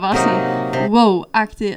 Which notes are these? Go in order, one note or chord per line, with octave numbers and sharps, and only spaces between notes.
C3 F#3 A#3 D#4
C3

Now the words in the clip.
bare sådan, wow-agtig,